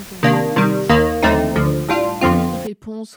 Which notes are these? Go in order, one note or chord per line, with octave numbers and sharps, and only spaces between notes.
C3 D#3 A#3 D4
C3 D#3 G3
D#2 D#3 A#3
D#2 D3 A3 C4 D#4
D2 D3 F3
A2 G3 D4 F4
F2 D3 F3 C4 F4